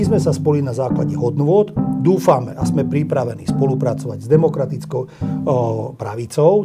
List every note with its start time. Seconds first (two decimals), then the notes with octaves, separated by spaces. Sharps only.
0.03 G2 D3 F3 C4
0.90 D3 F3 G#3 D4
1.76 C3 D#3 G3 C4
2.61 G#2 F3 B3
3.48 D3 G#3 C4
4.34 C3 D#3 G#3
5.21 G#2 D#3 G3 C4